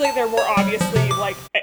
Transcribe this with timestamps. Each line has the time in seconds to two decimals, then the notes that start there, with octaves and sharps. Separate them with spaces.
0.05 A5
0.37 C#5
0.57 G3
0.81 F3
0.96 C3
1.11 D6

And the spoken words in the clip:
like they're more obviously like